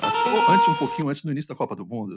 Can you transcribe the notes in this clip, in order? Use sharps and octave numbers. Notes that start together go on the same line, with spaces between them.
A4
A#4
B3
A#4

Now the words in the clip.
Até antes, um pouquinho antes do início da Copa do Mundo.